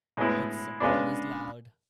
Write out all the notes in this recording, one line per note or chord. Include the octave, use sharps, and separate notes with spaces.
A2 G#3 B3 E4
C#3 G#3 B3 D4